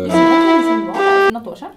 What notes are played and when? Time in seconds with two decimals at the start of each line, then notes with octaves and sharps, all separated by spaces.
0.11 E4
0.97 G4